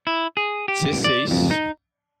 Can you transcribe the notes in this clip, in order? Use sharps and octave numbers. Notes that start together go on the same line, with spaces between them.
E4
G#4
G4
D5
F2
D#4